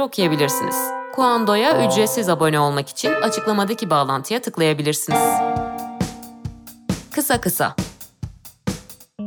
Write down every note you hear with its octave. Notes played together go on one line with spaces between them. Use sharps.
C4 B4 G5
B4
C3 C6
A4 D#5
A#3 D4 A#4 F#5 G5